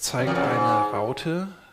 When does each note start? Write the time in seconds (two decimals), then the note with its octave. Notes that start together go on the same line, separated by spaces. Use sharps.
0.19 F#2
0.27 E2
0.35 C#3
0.43 G#2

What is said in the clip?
zeigt eine Raute,